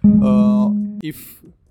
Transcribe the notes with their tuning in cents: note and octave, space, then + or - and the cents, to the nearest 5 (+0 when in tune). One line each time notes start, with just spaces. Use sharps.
G#3 +0